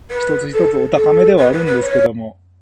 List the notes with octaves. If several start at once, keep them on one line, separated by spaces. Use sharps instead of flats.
B4
A4
A4
B4
B4
B4
C#5